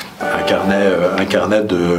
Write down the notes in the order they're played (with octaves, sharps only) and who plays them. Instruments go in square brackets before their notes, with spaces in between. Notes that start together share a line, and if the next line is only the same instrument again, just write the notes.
[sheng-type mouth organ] A3 D4 F#4 [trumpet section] G4 [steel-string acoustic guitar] A#4 D5 [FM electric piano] F#5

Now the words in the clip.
un carnet, euh, un carnet de,